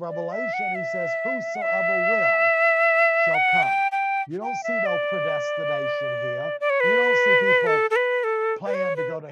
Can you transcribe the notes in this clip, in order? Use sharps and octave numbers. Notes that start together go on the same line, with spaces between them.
D5
E5
F#5
E5
F#5
E5
F#5
G5
G5
G5
E5
D5
D5
C#5
B4
A4
A4
B4
A4
B4
C#5
B4